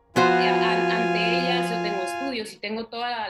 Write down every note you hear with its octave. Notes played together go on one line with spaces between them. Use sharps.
F3 B3 F4 F#4 C5 G#5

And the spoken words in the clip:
ante ellas yo tengo estudios y tengo toda